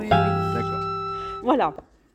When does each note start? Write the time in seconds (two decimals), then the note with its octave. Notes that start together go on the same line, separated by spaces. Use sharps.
0.11 G2 E3 G4 F5 G#5 E6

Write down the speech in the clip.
oui, oui. je- D'accord. Voilà.